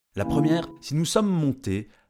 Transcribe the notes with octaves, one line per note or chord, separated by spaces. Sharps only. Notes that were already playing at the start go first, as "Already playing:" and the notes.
C#3 E3 A#3 C#4 E4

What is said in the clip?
La première, si nous sommes montés,